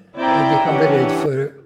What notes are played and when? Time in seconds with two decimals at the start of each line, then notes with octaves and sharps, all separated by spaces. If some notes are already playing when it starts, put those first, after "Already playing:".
0.17 C4 E4 D5 E5 G5 A#5
0.64 E3 C#4 D4 G4 F#5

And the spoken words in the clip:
de kan bli redd for